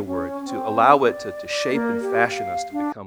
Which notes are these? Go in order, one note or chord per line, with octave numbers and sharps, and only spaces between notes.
C#4
C4
D5
D5
A#3
G4
F5
D4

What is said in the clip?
word, to allow it to, to shape and fashion us to become